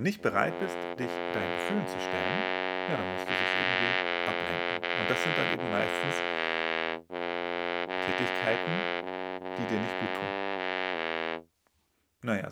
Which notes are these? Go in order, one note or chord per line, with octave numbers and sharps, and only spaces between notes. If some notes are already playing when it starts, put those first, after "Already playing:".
F2
F2
F#2
F#2
F2
F2
F2
E2
F2
F#2
F2
F#2
F#2
G2
F#2
E2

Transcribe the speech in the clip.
nicht bereit bist, dich deinen Gefühlen zu stellen, ja, dann musst du sich irgendwie ablenken. Und das sind dann eben meistens Tätigkeiten, die dir nicht gut tun. Naja,